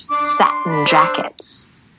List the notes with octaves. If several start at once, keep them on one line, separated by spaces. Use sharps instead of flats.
D4 D6
D6
D4
C6
D4
B5
C5 E6